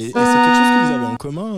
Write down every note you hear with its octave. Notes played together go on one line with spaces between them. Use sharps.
B3 A#5